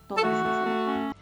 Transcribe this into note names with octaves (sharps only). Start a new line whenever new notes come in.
A4
A3 F#4
A3
A3
C#4